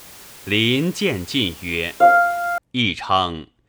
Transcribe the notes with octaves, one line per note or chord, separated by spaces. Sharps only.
F5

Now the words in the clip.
临见晋曰：“亦称